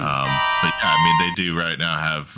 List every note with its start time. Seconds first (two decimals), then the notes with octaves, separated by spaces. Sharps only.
0.24 D#5 E5 G5 A#5 B5 D6
0.82 A#5 C6